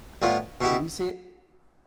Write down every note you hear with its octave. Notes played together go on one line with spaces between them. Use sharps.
A2 G3 B3 F4
B2 B3 E4 G4